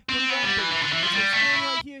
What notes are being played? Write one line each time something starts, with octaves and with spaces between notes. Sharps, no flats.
C4
B3
G3
E3
E3
D3
E3
F3
G3
A3
E4